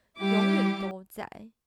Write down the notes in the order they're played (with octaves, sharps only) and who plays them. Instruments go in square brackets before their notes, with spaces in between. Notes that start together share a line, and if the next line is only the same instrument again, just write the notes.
[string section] G3 E4 G4 D6